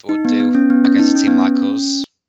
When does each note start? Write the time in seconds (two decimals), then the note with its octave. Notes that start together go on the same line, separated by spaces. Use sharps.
0.09 D#4
0.25 B3
0.40 B3
0.55 C#4
0.70 B3
0.84 C#4
0.99 D#4
1.15 C#4
1.27 B3
1.38 C#4